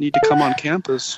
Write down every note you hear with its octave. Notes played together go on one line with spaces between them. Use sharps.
F5
A4
F#5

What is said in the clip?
need to come on campus